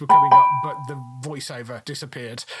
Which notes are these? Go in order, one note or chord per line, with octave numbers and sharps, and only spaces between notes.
G5 B5
G5 B5